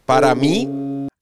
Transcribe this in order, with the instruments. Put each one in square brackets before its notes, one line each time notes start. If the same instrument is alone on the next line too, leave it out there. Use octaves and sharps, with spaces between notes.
[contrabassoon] D3
C#3
C3
C#3